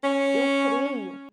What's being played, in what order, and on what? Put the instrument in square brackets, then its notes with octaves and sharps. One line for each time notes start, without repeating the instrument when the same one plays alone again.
[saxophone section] C#4